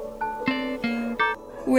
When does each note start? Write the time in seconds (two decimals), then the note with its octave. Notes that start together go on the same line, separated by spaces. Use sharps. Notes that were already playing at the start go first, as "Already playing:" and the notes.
0.21 A5 F#6
0.48 C4 D5
0.84 A#3
1.20 A4 A#5 D6 G6